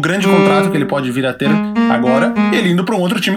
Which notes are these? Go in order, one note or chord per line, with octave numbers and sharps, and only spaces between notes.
G3
G#3
A#3
A#3
G#3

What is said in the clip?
grande contrato que ele pode vir a ter agora, ele indo para um outro time